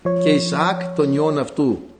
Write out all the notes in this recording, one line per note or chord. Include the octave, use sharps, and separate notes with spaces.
F3 C#5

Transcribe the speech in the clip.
και Ισαάκ των ιών αυτού